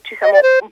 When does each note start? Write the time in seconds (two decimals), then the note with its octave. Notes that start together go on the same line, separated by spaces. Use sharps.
0.23 D#5
0.33 D5
0.43 C5